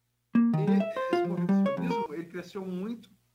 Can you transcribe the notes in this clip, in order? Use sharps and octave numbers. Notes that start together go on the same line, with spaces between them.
A#3
D#3
G3
E5
C5
F4
F3
F3
G3
C#5
F2
A#4